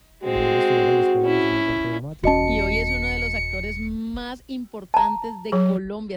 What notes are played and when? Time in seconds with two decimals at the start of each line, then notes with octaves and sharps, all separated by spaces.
0.24 G#3 C4 F#4
1.22 C#4 E4
2.24 D#1 C#4 F#4 D#5 A5 C#7
4.94 A5 A#5
5.52 F#3 G#4